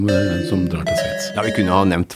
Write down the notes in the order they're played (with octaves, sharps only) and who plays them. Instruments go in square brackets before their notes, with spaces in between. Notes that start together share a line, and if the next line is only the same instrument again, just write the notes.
[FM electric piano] C3 [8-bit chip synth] C5 D5
[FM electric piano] D3
F3
E3
F3
G3
[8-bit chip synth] E5
C#5 D#5
[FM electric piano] A3
[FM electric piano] G#3 [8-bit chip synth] C#5 D#5